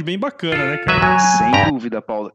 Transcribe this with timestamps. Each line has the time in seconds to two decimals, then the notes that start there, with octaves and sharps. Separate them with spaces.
0.52 F4 A4
0.88 F#3 B4 E5
1.02 F#3 G#5
1.53 G2 G4 A#5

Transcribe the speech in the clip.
bem bacana, né, cara? Sem dúvida, Paulo.